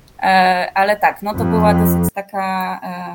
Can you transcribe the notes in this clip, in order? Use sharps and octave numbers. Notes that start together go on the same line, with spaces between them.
F2